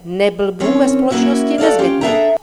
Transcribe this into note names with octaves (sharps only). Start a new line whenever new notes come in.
D#3 C4 C#4 C#5
A#3 C#4 E4 F#4 E5
F#4 A4 D5 F5
C#4 F4 G4
D4 G#4 A4 E5 G5 A#5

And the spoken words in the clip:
neblbů ve společnosti nezbytný.